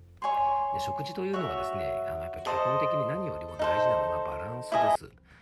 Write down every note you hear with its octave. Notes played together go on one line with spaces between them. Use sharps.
C#5 G#5 C6
F#4 C#5 E5
A4 C5 D#5 A5
D#4 A4 C5
E4 A4 D#5 G#5